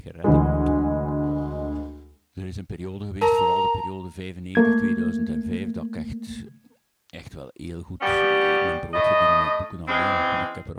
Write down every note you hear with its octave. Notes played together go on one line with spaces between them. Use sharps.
D2 E3 G#3
A#4 A5 A#5
A3 A#3 G#6
G3 B3 C#4 G4
A2 D#5
E3 G#3 C4 C#4